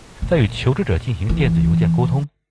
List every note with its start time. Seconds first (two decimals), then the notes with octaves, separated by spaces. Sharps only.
0.22 A#2
1.29 E3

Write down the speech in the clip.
在与求职者进行电子邮件沟通、